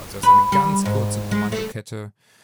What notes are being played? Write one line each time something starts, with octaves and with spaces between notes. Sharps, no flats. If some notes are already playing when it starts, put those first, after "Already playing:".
B4
G3
G#2
G#3
A3